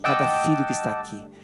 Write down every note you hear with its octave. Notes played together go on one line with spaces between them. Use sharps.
D#5 F#5 G5 A5 D6 E6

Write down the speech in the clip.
cada filho que está aqui,